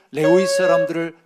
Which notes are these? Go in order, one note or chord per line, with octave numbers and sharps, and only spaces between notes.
C#5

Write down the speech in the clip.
레위 사람들을